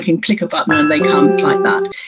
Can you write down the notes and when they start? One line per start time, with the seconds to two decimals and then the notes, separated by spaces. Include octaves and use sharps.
0.69 E6 G#6 E7
1.00 F#3 G4 C5 D6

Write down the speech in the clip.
can click a button and they come like that.